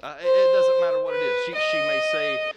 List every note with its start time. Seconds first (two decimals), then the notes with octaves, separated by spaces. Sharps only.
0.24 C5
1.08 B4
1.55 D#5